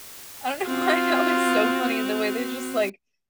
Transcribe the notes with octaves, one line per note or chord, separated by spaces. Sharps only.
C4 F4 F#4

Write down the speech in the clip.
I don't know why that was so funny the way they just like